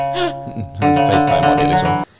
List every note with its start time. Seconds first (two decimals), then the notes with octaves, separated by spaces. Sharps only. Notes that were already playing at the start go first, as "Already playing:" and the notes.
Already playing: C#3
0.82 D3
0.96 C#3
1.12 D3
1.27 C#3
1.43 D3
1.58 D3
1.72 F#3
1.85 E3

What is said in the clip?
mm, facetimer de, liksom.